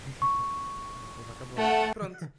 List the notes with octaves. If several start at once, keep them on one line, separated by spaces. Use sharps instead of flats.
C#6
A3 F#5